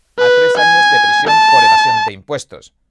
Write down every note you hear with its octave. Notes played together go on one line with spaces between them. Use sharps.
B4
G#5
A5